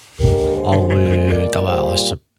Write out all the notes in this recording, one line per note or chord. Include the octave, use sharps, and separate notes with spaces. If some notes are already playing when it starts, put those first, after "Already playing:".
D#2 D3 G#3 G4 A#4
G#4 C5
A#2 G#3
A#4 D5
A#2 G3 G#4 C5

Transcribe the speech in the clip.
Og øh, der var også